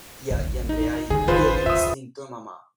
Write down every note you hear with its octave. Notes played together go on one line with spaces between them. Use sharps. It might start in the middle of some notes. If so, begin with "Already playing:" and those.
A1 D#2
D#4
D#3 G#4
A1 F2 F4 B4 C5
F2 E5 D#6